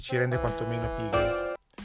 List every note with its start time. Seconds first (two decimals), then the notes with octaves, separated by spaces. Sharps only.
0.10 C4
0.31 E3
1.12 C4 F4 D5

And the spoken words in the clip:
ci rende quantomeno pigri.